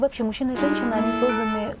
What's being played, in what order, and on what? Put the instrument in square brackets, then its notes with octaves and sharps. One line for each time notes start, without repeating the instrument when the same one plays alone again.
[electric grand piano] G3 D#4 F4 [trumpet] G#3
[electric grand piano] A#3 E4 [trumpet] A4
[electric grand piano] A#5 F#6 D7